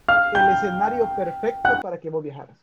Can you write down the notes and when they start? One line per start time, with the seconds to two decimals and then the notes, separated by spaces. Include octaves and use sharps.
0.08 F5 F6
0.35 G5 G6
1.65 F#5 F#6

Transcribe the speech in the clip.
el escenario perfecto para que vos viajaras.